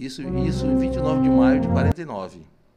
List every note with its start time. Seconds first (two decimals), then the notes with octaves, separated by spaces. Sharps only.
0.25 C2 F#3
0.30 C3
0.58 C4
0.91 C2 C3 C4
1.58 F#1 F2 C3 A#3